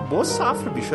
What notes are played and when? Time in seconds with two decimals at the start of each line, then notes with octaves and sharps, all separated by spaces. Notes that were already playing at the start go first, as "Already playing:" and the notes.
Already playing: G#2 C5
0.12 B4
0.21 D#3 G3
0.30 A#4
0.49 G2 A4
0.68 G#4
0.77 D#3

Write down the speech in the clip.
boa safra, bicho.